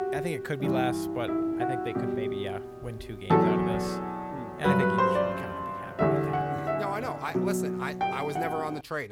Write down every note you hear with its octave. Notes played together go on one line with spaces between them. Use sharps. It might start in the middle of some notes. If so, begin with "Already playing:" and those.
Already playing: F#4 G4
G2 E3 G3
E4
F#4
B2 G3 G4
E2 B2 F#3 A4
G2 F#3 B4
B4
C5
D5
E2 D3 G3 E5
F#5
E5
B2 F#3
G5
F#5